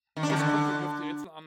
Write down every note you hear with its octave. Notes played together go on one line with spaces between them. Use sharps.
D#3
D4
D#3
D3